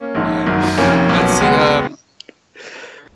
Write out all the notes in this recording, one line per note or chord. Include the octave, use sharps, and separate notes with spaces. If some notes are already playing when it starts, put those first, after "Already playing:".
Already playing: A#3 C#4
A#1 G#2 D#3
G#1 F#2 D#3
F1 F2 D#3 A#3 C#4
B1 B2
D#2 C#3 G#3 B3